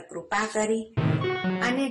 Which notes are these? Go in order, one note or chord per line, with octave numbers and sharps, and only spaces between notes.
A2 C3 D#3
F#4 C#6
F#3